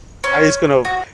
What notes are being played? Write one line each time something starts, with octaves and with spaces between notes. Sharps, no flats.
C#4
F#4